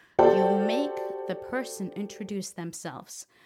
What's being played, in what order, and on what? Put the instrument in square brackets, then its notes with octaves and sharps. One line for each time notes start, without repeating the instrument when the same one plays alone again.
[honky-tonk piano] F#4 G4 A4 C5 D5 G5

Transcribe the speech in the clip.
you make the person introduce themselves.